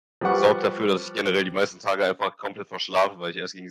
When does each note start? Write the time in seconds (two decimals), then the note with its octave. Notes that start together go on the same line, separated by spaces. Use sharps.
0.21 F3 G3 G4 B4 F#5 C#6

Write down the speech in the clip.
sorgt dafür, dass ich generell die meisten Tage einfach komplett verschlafe, weil ich erst gegen